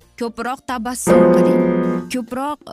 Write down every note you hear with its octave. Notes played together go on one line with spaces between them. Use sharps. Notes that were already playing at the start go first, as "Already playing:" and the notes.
F3 F#3 G#3 B3 C5